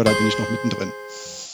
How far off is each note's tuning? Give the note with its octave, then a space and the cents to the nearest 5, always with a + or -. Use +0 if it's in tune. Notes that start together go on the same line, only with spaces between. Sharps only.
G#4 +0 C5 +0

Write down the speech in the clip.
oder bin ich noch mittendrin?